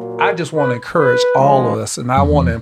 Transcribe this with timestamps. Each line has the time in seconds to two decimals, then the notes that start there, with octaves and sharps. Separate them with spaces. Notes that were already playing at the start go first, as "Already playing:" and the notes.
Already playing: A#2 F#3 A#3
0.18 A#4
0.58 B4
0.98 B4
1.38 D3 F3 G#3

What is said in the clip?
I just want to encourage all of us, and I want to mm-hmm.